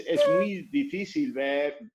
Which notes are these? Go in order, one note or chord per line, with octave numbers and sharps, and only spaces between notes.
D5
C#5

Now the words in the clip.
es muy difícil ver